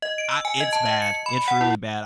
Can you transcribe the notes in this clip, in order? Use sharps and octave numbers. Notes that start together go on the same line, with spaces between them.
D#5
D7
E6
G#5
D#5
A5
D#5
C#7
B5
F#5
E4